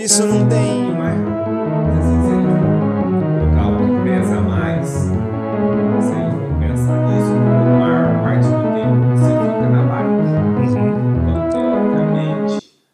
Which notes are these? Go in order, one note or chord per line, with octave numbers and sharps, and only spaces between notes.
G#3
B2
D#4
B3
E3
G#2
E4
A3
D#3
E2
B3
F#3
D#3
G#2
C#4
F#3
D#3
D#2
G#2
B3
F#3
G#2
F#2
E3
C#3
F#2
A2
C#4
G#3
A2
B3
E3
C#3
D#2
B2
D#4
G#3
B2
E4
B3
E3
A2
B2
D#4
A3
B2
B2
D#4
A3
B2
C#4
G#3
D#3
G#2
B3
G#3
B2
E2
E4
B3
G#3
D#3
C#4
G#3